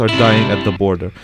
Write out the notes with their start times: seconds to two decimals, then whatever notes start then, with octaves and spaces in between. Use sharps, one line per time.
0.09 E4
0.13 C3
0.18 D4
0.22 G3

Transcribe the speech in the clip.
are dying at the border.